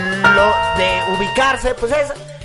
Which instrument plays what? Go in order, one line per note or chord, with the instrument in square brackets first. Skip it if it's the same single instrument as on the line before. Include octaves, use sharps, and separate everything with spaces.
[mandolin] A3 A#4 [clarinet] A#5 [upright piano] F6